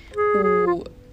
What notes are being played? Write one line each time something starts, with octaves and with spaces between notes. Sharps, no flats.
G#4
G#4
F4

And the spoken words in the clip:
Och